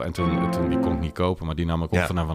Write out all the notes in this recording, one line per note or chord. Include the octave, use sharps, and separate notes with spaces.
A2 F3 C4 C#6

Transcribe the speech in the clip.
En toen, toen die kon ik niet kopen, maar die nam ik op vanaf van